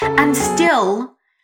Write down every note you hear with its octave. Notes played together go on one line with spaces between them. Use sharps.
C#3 A4
B3
F#3 G#4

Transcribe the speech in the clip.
and still